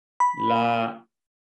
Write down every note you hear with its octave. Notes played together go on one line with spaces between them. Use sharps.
B5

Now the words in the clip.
la